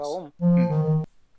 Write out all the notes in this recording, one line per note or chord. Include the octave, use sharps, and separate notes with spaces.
F3
D#3
D#3